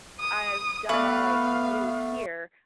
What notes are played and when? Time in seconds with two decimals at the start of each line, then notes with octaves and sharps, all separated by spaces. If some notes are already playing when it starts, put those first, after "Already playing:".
0.20 D#6
0.89 A3 B3 B4 D5 F5